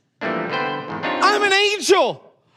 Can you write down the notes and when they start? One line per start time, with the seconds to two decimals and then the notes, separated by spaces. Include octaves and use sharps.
0.21 E3 F3 G3 A3 A#3 D4
0.50 D3 B3 B4 C5 G5
0.88 E2 G#2 D#3
1.03 C4 D4 D#4 F4 G4 C#5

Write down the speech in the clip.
I'm an angel.